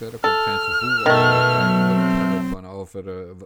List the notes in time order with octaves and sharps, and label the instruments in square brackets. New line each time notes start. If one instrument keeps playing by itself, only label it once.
[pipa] A4 [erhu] F6
[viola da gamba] B2 B3 [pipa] D#3 A3
[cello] F#3
[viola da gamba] C4